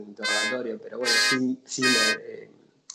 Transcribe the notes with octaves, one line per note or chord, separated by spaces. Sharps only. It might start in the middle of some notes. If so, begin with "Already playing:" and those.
D#4 G#4 C5
C4 D#4 G#4 C5 D#5
D#4 G#4 C5 D#5